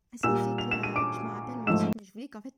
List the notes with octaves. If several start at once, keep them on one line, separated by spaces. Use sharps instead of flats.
A#2 G3 E6 E7
F7
E7
D#7
D6 D7
G#2 F3 A3 E6 E7